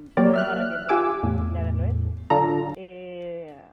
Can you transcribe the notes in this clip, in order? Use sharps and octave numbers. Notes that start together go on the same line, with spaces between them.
F#3 A#3 G4 A#4 C#5 D5
E5 F6 F#6
F4 G4 G#5 D6 E6
E2 A2
D3 F#3 D4 F4 A4 A#5